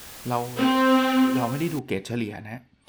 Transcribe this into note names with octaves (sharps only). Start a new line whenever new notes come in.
C4